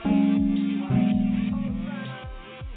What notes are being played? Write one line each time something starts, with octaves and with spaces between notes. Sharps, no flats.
F#3 G#3 C#4
C3 F#3 G#3 B3